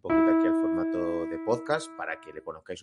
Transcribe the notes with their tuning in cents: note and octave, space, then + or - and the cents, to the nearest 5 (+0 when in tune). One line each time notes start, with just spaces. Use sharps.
E4 -20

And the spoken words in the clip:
poquito aquí al formato de podcast para que le conozcáis